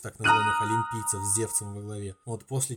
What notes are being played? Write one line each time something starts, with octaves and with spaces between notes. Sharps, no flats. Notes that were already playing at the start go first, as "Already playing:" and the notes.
A#5 D#6 F6 F#6 D#7